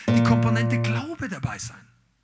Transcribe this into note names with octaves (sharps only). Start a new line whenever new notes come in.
A#2